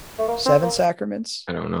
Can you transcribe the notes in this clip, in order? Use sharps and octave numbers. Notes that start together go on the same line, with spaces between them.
A3
A#3
C4
A#3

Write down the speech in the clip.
Seven sacraments I don't know.